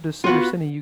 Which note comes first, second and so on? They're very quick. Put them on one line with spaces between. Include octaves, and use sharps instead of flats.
F4 F#4 B3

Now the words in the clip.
to city center you